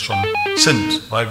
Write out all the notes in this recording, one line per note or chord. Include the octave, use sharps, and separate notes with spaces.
G5
A4
G#5
G4
D#4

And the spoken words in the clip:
schon sind, weil